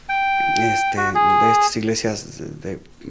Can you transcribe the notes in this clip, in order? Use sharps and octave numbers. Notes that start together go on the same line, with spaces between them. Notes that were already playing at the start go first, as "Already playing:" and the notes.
G5
F#4
G#4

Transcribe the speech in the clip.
este, de estas iglesias de,